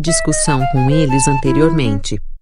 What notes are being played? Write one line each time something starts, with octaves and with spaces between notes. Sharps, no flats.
E5
D#5
A5
F5
G#5
C5
A5
E4
C#4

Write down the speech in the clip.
discussão com eles anteriormente.